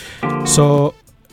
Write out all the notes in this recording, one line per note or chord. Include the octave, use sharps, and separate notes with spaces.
D3 F3 A#3 G4
F#4